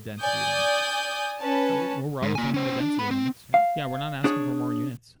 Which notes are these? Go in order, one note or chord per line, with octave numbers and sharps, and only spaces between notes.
D5 G#5 D#6 G6
C#4 B4 A5
G#2
A#3 G#5
C#4 C5
D4
B3 B5
C4
F5
D4 G#4 C#5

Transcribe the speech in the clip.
density limits. Nope. We're, we're well within the density limits. Yeah. yeah, we're not asking for more units.